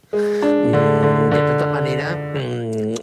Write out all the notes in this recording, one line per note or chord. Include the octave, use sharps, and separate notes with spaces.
G#3
D4
D3
D3
D3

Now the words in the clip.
Mm, De tota manera, mm,